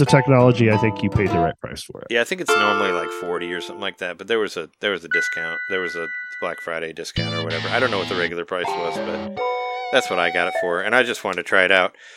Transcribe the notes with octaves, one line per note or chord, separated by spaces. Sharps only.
B4 F#5 A5
G2 E3
D#4 A5 B5
E2 G4
F3 A#3 E4
F4 A4 D6
F#6 B6
A2 E3 D5
E2
G4 F5 G5 A5 A#5
G#3 E4 C#5 D5
A4 B4 F#5 B5
D#5 E5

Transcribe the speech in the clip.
of technology, I think you paid the right price for it. Yeah, I think it's normally like forty or something like that. But there was a there was a discount. There was a Black Friday discount or whatever. I don't know what the regular price was, but that's what I got it for, and I just wanted to try it out.